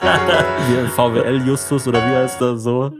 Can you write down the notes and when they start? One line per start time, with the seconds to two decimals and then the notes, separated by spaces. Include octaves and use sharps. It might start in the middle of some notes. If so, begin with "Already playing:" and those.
0.01 F#2 F#3 C#4 C#5 F#5
0.17 G#4 C#5
0.34 B4 E5
1.94 C#5 F#5